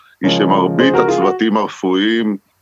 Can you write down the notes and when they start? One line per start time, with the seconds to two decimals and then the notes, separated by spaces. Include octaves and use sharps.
0.24 C#3 F3 G#3 A#4 C#5
0.80 G#4 C5
0.93 F#4 A#4
1.08 F4 G#4
1.22 F#4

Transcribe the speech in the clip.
היא שמרבית הצוותים הרפואיים